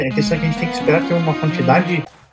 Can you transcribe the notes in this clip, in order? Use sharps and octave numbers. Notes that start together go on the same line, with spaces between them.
G#3
A#3
B3
C#4
F4
D#4
F3
D#3